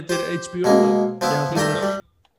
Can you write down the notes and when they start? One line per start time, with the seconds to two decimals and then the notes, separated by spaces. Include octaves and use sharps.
0.09 G4 C5
0.64 B2 G#3 A#3
1.21 F3 B3 E4
1.56 G2 A3 G4 G5 A#5
1.83 G3